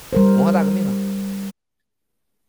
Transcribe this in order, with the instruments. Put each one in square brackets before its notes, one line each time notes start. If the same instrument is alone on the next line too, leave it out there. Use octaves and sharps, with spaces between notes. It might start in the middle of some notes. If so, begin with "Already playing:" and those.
[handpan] G3 A#4 C5